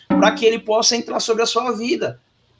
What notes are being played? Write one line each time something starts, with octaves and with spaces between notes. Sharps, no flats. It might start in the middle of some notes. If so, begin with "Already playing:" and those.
F#3 G3 C4 D4